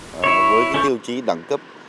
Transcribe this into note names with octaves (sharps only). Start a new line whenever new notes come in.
E4 C#5
C#4 E4 A4 C#6 G6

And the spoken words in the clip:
à, với cái tiêu chí đẳng cấp